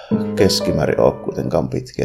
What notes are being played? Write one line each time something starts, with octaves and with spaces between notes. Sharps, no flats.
G#2 G#3 A4
B4
D5
C#5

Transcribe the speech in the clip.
keskimäärin ole kuitenkaan pitkiä.